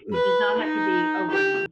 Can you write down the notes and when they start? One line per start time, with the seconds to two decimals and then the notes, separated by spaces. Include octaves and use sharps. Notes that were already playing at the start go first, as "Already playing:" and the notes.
0.13 B4
0.58 D#4
1.30 G4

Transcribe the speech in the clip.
mm. does not have to be overeating.